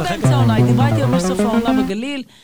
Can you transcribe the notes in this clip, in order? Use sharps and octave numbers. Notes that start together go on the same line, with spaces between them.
C3
B2
A#2
A2
B2
B2
A#2
A2
B2
F3
F#3
G#3
A#3
C4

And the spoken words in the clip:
באמצע העונה, היא דיברה איתי ממש סוף העונה בגליל,